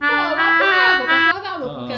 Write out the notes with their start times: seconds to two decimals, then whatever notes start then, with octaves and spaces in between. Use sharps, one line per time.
0.02 D4
0.38 E4
0.62 G4
0.72 F#4
1.08 E4